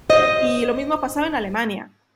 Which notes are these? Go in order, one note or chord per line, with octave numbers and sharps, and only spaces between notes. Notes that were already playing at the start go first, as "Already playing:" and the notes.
C5 D#5